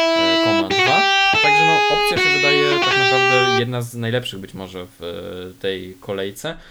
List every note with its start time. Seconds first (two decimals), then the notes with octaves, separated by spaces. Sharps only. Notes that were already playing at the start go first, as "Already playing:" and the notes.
Already playing: E4
0.71 G4
0.79 F#4
0.86 G4
1.35 A4
1.44 G#4
2.18 F#4
2.72 F4
2.82 F#4
2.91 G4